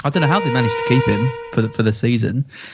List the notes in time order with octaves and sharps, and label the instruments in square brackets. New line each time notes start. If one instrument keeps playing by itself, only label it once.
[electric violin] A#4 B4